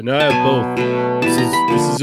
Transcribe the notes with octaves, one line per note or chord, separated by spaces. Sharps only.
A5
B2 F#3 B3 G#5
B2 F#3 A3
E3 G3 B3 A5
A#5
B5
D3 F3 A#3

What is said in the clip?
now I have both. This is this is